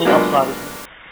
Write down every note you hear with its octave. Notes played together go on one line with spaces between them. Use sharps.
F#3 G#3 A#3 B3 D4 F4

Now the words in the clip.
من أبصارهم